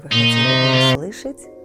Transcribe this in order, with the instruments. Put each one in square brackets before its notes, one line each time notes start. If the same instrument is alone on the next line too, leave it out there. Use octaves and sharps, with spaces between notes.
[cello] A#2 [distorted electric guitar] D#4
[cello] C3
[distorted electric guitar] F4